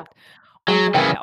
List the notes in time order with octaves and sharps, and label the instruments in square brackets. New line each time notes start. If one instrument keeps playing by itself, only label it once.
[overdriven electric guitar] F#3 [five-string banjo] G#4
[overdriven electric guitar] C#3 E3 [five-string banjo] A#3 G5